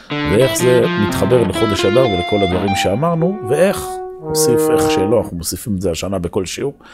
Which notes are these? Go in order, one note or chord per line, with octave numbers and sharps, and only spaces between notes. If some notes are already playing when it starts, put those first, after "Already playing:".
D3
E4
F3
F3
C3
F2
E4
F4
F5
G#2
G5
F#4
D#3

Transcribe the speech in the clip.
ואיך זה מתחבר לחודש אדר ולכל הדברים שאמרנו, ואיך, נוסיף איך שלא, אנחנו מוסיפים את זה השנה בכל שיעור,